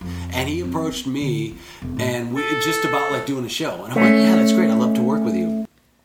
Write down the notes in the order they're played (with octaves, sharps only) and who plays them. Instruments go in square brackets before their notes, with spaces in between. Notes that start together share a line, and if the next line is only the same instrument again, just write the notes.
[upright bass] F2
F2
B3
D3
F4
E1
A2
[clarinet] A4
[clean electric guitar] A3 C#4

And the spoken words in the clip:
and he approached me and we just about like doing a show and i'm like mm-hmm. yeah that's great i'd love to work with you